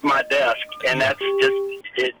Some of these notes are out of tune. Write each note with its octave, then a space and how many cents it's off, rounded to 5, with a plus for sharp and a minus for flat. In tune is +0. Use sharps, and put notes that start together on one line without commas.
D#5 -20
D6 +45
G4 +15